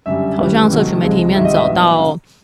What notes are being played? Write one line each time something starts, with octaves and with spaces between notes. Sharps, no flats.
F#2 D3 G3 E5
D#2 C#3 E3 G3
C3 D#3 F#3 A3
C#2 C3 F3 G#3
G#2 D#3 G3 C4 E5
D#5
E5
A#2 F#3 B3
C#3 F5